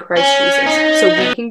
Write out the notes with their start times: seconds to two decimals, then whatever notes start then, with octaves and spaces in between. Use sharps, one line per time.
0.16 C#4
0.66 D#4
1.18 B3